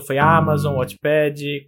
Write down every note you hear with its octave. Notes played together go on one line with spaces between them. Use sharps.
G1 C#6 F6